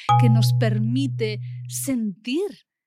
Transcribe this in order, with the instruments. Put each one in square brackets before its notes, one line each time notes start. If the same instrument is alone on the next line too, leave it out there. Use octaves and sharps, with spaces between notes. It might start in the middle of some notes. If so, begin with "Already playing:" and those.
[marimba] B2 G#5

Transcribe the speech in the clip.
que nos permite sentir